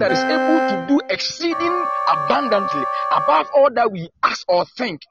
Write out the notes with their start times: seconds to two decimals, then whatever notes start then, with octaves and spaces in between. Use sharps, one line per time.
0.09 C4
1.51 C#5 D5 G5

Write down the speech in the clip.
that is able to do exceeding abundantly above all that we ask or think.